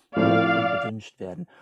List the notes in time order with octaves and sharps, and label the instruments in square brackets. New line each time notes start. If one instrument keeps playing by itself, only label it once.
[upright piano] A2 F3 A3 C4 [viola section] D5 F5